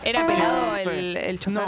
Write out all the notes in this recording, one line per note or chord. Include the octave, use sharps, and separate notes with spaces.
E4
F4
E4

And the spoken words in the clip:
¿Era pelado el- el chofer?